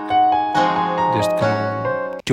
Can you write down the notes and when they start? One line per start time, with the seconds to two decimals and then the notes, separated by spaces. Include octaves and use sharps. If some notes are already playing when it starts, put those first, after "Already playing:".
Already playing: G#3 D#4 F#4
0.10 F#5
0.32 G#5
0.54 F3 G#3 C4 D#4 F#4 G#5
0.76 G#5
0.98 A#5
1.20 D#5
1.41 F#3 C#4 F#4 C#5
1.85 C5